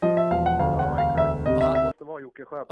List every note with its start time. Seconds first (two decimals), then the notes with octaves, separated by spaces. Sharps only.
0.02 F3 D#5
0.17 E5
0.31 E1 F5
0.46 F#5
0.59 D2 F5
0.79 F#5
0.89 E1
0.98 F5
1.17 D2 E5
1.46 C3 D#5
1.61 E5
1.75 E5